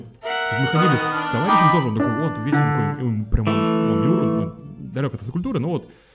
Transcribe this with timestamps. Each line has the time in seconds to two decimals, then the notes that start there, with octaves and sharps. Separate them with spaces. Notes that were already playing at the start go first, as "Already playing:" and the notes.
0.23 A#4 E5 F#5
0.75 D#3 B3 D#6
1.11 D4 F6
1.48 D#4 G5 B5 D6
2.00 D4
2.52 D3
3.47 E3 A3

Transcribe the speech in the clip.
То есть мы ходили с товарищем тоже, он такой, вот, весь он такой, ему прям он, он Миур, он, он далек от автокультуры, но вот